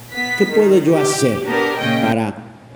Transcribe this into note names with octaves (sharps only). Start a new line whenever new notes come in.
B3 B6
D#3
G4
B3 D4 G4 A#4
A#2 C#3 C#4 D#5 G5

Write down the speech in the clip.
¿Qué puedo yo hacer para